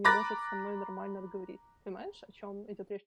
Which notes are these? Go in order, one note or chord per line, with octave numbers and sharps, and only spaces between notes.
A#5 B5 D6 F#6 A6 A#6